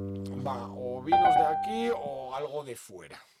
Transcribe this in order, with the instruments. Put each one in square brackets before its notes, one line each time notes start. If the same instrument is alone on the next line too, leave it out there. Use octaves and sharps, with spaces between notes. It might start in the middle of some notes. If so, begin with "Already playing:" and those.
Already playing: [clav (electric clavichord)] G2
[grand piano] G5
F#5
G5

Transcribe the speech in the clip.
va o vinos de aquí o algo de fuera.